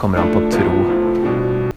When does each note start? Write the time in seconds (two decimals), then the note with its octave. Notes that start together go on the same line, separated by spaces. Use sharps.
0.16 F3 A3 D4 A4
0.52 C3 F3 B3
0.88 A2 F3 A3 C4
1.23 B2 G3 D4 G4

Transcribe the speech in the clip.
kommer an på tro.